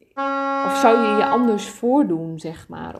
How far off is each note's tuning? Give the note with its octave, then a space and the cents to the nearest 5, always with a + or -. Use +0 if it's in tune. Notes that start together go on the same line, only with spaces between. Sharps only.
C#4 -15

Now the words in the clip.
of zou je je anders voordoen, zeg maar?